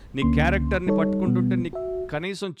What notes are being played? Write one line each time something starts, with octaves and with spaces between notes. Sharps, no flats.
C#2 D3 A#3 C#4 C6
G3 D#4 A4 C#5
B2 G3 B3
F#4 E5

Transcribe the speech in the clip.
నీ క్యారెక్టర్ని పట్టుకుంటుంటే నీకు కనీసం